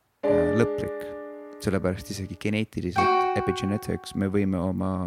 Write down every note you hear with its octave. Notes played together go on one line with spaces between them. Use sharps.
G#3 D4 D5
F#4 G5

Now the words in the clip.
Äh, lõplik. sellepärast isegi geneetiliselt, epigenetics, me võime oma